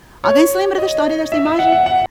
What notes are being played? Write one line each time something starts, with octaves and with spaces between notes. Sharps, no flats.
C#5
D#5
E5
E5
F#5
F#5
F#5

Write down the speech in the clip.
Alguém se lembra da história desta imagem?